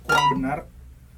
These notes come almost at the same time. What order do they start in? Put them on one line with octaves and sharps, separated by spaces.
F6 G#5 A#5 B5